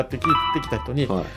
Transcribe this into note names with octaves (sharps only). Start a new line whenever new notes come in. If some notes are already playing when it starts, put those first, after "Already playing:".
D6
E6
B5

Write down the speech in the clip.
って聞いてきた人に、いはい。